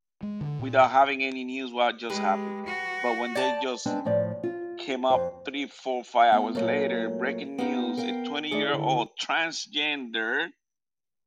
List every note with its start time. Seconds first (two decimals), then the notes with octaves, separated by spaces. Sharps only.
0.23 G#3
0.41 D3
0.59 A#2
2.10 G#3 G4 B4
2.66 F#4
3.35 D5 G5 A5
3.85 G3 G#3 B3 C4 D4
4.05 A2 F3 D5
4.43 F4
5.10 F2 C3 C5
6.32 A3 B3 F4
6.55 A#2 F#3 A3 A#3 A#4 C#5
7.58 A#3 B3 D#4 G4
7.97 A#4 F5 G5
8.51 D#3 A3 E4 G#4 D5
8.74 D3